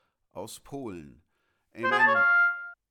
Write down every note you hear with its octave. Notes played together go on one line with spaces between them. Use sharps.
C5
G#4
A5
C#5
F5